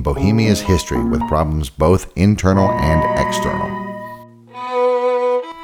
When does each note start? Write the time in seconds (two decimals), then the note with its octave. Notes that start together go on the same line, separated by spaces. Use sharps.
0.16 C#3
0.44 G#2
0.65 B5
0.95 A#2
1.21 A#5
2.53 A#2 F#3 G3 D#5 B5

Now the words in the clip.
Bohemia's history with problems both internal and external.